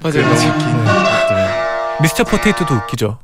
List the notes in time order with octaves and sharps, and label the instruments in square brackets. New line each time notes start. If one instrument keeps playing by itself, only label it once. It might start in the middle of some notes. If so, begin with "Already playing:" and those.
[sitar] D3 F4
F#3 F4
E5
A#2
A#2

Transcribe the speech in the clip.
맞아요, 그 맞아요. 너무 긴 네. 것들. 미스터 포테이토도 웃기죠.